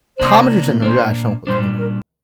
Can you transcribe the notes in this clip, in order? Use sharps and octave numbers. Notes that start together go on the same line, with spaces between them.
C3 A#3 D4 C5
A#2 A#3 D4 C5
A#2 G3 D4 C5
A#4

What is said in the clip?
他们是真正热爱生活的那种人。